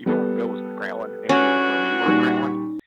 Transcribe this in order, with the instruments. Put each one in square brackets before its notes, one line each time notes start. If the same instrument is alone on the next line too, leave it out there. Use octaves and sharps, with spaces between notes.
[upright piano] G3 B3 A4
[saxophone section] E3 D4 F#4 [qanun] C#4
[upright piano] A#2 G3 C#6 [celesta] D#4